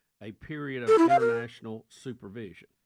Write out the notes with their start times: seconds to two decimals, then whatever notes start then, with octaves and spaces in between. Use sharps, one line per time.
0.88 A4
0.99 E4
1.09 F5
1.20 A#4